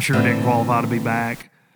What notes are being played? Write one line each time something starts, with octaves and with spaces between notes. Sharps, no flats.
A2 D3 E3 C4 E5